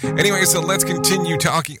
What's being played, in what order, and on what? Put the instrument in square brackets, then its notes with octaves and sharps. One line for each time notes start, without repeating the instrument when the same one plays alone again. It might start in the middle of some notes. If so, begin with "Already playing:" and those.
[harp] D#3 G3 [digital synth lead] C4 [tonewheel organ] G#4